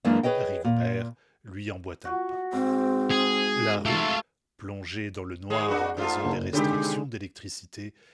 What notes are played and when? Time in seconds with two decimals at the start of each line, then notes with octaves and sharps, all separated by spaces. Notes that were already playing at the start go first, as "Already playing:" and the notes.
0.05 F#2 E3 G#3 A#3 C#4 D4
0.23 G#4 B4 C#5 D#5 G5
0.65 A#2
2.05 F#4
2.53 G#2 C4
3.11 G#4
3.85 A3 F4 E5
5.50 D#2 G#3 G#4
5.69 A#3 D4 F#4
5.97 G#2 A3 F4
6.25 F#1
6.53 B2 D3 D#3 G#3 G4